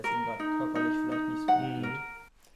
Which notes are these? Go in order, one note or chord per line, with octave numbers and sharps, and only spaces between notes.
A#4
D#4
D#4
D#4
F#5
A#4